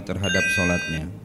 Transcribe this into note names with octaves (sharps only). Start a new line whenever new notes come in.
F7
G6
B6
D#7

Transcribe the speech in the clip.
terhadap sholatnya.